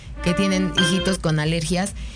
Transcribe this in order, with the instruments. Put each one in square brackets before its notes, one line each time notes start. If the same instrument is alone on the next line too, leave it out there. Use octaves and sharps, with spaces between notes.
[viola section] D4
[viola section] F4 C5 [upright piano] G6 G7